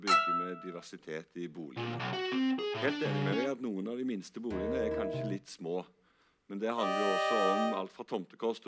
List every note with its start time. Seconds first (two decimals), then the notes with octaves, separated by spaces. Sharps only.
0.07 E5 E6 F6
1.77 A#2
2.00 B1
2.13 F#4
2.32 C4
2.59 G#4
2.74 A2
2.88 D4
3.05 C#3
3.33 C#4
4.50 D#2
4.91 E4
5.13 C3
6.78 G4 D5 D#5